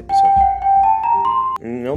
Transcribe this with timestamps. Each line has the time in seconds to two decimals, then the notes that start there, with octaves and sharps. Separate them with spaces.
0.09 G5
0.25 G5
0.41 F#5
0.62 G5
0.83 A5
1.03 A#5
1.25 C6